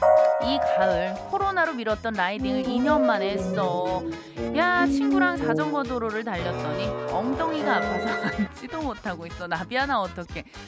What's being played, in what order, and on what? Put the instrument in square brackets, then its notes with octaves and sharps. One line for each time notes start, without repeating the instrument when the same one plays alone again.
[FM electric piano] C#5 D#5 F5 F#5 A#5 B5
[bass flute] C4
B3
D#5
G4
F#3
D3
E4
E4
[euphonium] A#2
C#4
D#3
[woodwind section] D2 [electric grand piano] B2 F#4
[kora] G#3 [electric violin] F5 B6